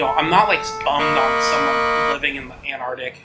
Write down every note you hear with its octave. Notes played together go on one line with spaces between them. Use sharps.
A4
A#3 D#5 B5 C#6 D6 F#6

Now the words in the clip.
know, I'm not like bummed on someone living in the Antarctic